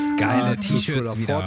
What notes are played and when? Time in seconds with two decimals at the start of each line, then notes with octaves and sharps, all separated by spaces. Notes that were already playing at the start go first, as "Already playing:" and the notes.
Already playing: D4
0.30 C4
0.43 G#3
0.56 G#3
0.63 G3
0.68 G#3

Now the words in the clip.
Geile zu T-Shirts wieder.